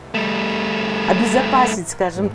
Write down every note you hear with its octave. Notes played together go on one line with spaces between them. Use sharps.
G3 A3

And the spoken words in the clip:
обезопасить, скажем угу.